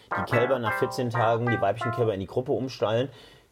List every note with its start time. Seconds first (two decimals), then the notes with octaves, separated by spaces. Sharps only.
0.11 D#3 F3 G3
0.31 D2 D3 C#4 E5
0.66 G3 C5
1.14 F3 A#4
1.47 G4
1.81 F4 E5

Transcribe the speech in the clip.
die Kälber nach 14 Tagen, die weiblichen Kälber in die Gruppe umstallen,